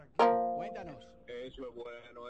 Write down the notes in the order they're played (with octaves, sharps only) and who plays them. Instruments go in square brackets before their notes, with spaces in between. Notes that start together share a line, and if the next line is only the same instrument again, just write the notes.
[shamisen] F3 A#3 A#4